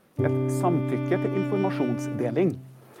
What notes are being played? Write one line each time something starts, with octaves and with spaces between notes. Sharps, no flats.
C3 D4 G4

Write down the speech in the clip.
ett samtycke till informationsdelning.